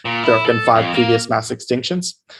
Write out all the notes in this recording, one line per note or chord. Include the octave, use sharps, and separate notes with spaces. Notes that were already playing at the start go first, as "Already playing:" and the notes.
A#2
E4
A4
F2
A#3